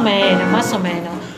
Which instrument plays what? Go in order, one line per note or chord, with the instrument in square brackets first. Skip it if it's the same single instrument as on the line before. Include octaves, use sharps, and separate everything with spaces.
[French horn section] F3 A#3 [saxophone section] B3 C#4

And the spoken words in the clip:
menos, más o menos.